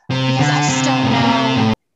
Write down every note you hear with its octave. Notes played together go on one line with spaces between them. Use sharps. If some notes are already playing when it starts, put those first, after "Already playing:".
C3
D3
C3
A2
A#2
C3
A2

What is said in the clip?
because I just don't know